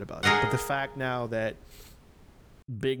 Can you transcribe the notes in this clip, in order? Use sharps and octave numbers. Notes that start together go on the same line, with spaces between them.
G#4 A#4 D#5 F5 F#5